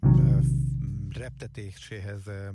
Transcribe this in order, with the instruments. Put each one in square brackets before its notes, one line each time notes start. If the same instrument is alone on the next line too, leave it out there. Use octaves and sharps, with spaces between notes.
[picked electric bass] A#1 C3 D#3 F#3